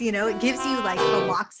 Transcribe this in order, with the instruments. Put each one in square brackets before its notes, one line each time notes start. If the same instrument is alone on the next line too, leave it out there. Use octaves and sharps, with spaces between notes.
[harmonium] E4 F#4
[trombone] C4
[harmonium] C3 D#3 E3 [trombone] A3 [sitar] B3 G4 B4 [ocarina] A#4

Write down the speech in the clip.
You know, it gives you like the locks